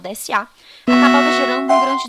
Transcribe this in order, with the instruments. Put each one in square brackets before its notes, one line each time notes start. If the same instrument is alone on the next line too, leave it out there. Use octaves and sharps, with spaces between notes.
[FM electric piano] B3 [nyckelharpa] F#4 E5
[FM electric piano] E5 F#5 G5 [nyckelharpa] C6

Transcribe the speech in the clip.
da SA acabava gerando um grande